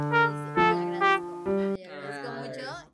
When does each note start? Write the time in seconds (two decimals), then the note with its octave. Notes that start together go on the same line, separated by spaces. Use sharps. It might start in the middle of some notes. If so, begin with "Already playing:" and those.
Already playing: D3
0.12 A#4
0.56 F3 A4
1.01 G4
1.46 G3